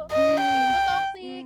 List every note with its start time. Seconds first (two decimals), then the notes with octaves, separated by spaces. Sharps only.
0.12 D#5
0.41 G5